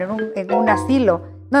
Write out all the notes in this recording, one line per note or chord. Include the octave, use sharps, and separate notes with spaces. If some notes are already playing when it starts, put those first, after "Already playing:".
A4
F#4 B4 C5 F5 F#5 A#5
F#2 D#4 A#5 C6 G#6